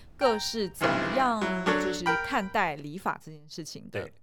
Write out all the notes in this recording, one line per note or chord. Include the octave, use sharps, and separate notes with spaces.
G5 A#5
B1 G2 C3 E3
F#3 E4
F#3 D4 A4 C#5
A#4 G5 B5